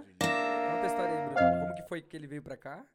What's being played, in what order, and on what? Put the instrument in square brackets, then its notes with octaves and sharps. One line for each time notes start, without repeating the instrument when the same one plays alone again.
[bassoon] A#3 [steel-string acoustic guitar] D4 E5 [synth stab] A#6
[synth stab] F2 F5 [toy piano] C5 D#5